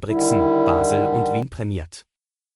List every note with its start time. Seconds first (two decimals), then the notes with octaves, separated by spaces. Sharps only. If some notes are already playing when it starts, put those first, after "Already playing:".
0.10 D3 D#3 G3 E4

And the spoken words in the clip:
Brixen, Basel und Wien prämiert.